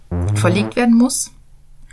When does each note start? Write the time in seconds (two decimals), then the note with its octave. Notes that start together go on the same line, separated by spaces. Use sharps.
0.11 F2
0.26 G#2
0.42 A2
0.57 A2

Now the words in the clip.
verlegt werden muss.